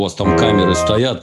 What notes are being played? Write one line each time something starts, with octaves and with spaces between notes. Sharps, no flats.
E2 C5
D#5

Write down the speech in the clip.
вас там камеры стоят,